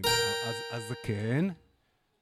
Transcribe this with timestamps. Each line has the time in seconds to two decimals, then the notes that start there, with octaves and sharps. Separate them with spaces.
0.04 A#4 G5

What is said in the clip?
אז, אז כן,